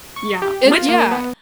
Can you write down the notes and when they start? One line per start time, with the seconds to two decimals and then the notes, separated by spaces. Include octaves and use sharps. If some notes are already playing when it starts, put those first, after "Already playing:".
0.16 C#6
0.42 G4
0.72 F4
0.88 A#3
1.11 B3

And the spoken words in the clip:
Yeah. It, Which yeah.